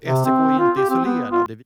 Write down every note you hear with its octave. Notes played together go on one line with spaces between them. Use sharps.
C3
C4
F4
G4
C4
B3
F4